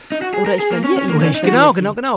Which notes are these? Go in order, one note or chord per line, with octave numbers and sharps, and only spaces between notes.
D#4
F#4
G#4
A#4
G#4
A#3
C#4
C#4
A#3
C#4
D#4
F#4